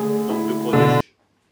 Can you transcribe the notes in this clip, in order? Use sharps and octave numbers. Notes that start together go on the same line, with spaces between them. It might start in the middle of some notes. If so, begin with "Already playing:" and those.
Already playing: D3 A3 G#4
E4
B2 D3